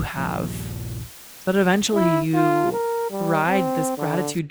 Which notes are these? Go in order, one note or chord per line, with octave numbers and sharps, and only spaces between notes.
D#1 A#1 F3
E4
F4
A#4
G3
C4
D3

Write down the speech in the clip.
have but eventually you ride this gratitude